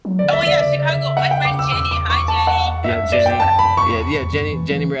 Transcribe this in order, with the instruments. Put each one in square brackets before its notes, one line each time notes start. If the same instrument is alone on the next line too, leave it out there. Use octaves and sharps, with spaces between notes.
[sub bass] F#3
[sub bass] D3 [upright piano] D5
[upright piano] E5
[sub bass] D3 [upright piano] D5
[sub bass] C#3 [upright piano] D5
[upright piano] E5
F#5
G5
D6
E6
[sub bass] E2 [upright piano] D6
[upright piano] D6
C#6
A5
F#5
[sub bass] G2 [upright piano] E5
[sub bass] F#2
E2
[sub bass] F#2 [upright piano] D5
[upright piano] G5
A5
B5
C#6
[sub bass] E2
E2
F#2
E3
E3